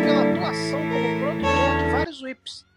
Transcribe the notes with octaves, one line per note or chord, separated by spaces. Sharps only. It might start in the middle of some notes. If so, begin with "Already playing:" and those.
Already playing: D3 G3 A#3 E4
A2 E3 A3 E4
A#4
E2 D3 A3 C#4 E4 A4 C#5